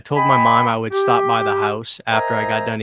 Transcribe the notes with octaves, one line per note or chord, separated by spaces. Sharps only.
D#5 G5 G#5 B5
G4
A#4 C5 D#5 E5 G#5 A#5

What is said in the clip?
told my mom I would stop by the house after I got done